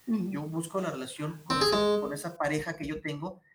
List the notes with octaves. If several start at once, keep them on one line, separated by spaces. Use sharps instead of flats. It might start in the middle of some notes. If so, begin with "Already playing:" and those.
C4
G#4
G#3